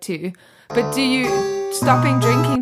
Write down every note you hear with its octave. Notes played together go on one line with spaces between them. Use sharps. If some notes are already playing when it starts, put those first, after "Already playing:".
D2
G4 C#5
B2 D#4
G#4 E5 A5